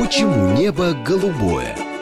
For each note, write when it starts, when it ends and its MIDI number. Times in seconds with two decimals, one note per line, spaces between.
0.14 0.58 61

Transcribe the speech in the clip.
Почему небо голубое?